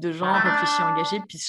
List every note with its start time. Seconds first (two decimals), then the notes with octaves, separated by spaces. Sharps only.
0.22 D#3
0.34 A3
0.46 D4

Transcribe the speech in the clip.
de gens réfléchis, engagés puisse